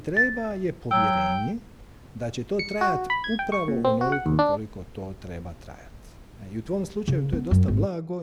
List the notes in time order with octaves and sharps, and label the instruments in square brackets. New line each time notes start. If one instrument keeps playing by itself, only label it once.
[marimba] A6
[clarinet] F#3 [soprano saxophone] G5 [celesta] E6
[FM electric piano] C#7
F#4
B5
G#6
G5
C#6
A#2
C4
F#4
F#5
D#2
D4
[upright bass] C#3
B3
F#2
G#1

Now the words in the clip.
treba je povjerenje da će to trajati upravo onoliko koliko to treba trajati. E, I u tvom slučaju to je dosta blago